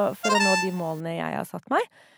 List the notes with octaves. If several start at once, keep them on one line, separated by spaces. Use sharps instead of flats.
F5
C5
A#5
A5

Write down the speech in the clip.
for å nå de målene jeg har satt meg.